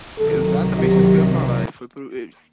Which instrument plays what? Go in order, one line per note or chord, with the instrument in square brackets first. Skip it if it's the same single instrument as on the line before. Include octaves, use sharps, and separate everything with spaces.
[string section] C2 C3 D#3 F#3 [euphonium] A4
[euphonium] G4